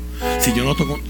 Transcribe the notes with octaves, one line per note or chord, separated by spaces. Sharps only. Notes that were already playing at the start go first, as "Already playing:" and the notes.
B3 G#4
C#6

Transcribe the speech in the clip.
si yo no,